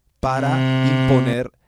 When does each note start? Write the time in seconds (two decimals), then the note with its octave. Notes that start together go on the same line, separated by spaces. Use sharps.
0.28 C3